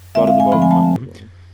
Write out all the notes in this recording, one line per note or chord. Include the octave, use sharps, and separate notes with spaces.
D3 G#3 C4 E5
F5
G#5
D3 F3 A3 C4 B5
G#5
A5